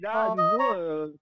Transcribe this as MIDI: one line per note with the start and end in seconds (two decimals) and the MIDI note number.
0.14 0.33 57
0.38 0.56 75
0.59 0.72 73
0.59 0.72 82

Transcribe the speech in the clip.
là, à nouveau, euh,